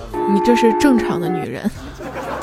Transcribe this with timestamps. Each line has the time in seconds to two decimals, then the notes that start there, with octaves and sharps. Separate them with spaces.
0.14 D4 F4 G#4 A5
0.41 A5
0.70 D4 F4 G#4 G#5
0.97 G5
1.26 D4 G4 F#5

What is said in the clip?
你这是正常的女人。